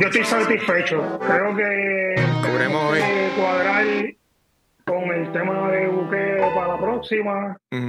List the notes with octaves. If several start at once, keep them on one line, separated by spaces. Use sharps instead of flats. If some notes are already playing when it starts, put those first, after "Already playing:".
D4 E4 A4 D5 E5 C6
C6 E6
C#5 F5
A2 E3 F#3 G#3
C3 G3 C4 G4 A4 B4
B2 D#3 D#4
C#4 G4 C5 G#5
E3 G3
D2 B4 A5